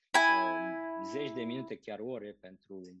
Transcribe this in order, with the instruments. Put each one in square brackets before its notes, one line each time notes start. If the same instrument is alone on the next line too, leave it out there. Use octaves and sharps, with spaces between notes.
[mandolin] E4 G#5